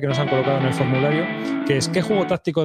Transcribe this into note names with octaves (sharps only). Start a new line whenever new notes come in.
F#2 E4 E5
C#3 F#4 F#5
E3 G4 G5
C#4 A4 A5
D3 G4 G5
A3 G4 G5
D3 E4 E5
A3
C#4
D4
E3
A3
D3 F#4 F#5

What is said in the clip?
que nos han colocado en el formulario, que es ¿qué juego táctico